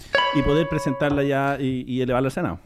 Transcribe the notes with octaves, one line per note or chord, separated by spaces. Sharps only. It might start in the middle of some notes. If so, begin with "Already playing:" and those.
C#5 B5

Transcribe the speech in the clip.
y poder presentarla ya y, y elevarla al Senado.